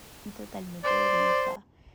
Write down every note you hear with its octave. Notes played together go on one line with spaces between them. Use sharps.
C5 D5